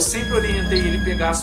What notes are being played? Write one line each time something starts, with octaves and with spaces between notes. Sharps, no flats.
B1 F2 G#2 G#6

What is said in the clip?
sempre orientei ele pegar as